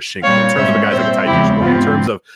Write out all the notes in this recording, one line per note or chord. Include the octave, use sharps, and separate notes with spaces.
A#2 G3 C4 C#5 F5
G#2 G3 C#4 C5 E5
A#2 G3 C4 C5 E5
E2 C#3 F3 G#3 C4 E4 G4
G#2 F3 C4 F4